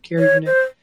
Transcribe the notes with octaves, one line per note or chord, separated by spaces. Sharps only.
C#5
C5